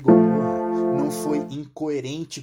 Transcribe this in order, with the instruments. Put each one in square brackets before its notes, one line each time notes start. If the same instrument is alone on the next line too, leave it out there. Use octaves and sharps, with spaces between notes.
[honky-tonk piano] F3 A3